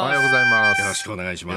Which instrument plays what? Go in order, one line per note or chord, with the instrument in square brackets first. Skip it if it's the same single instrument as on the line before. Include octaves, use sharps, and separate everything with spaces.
[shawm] G5